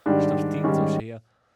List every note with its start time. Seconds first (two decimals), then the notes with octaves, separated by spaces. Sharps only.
0.06 G#2 D#3 G3 D4
0.64 G#2 D#3 G3 C#4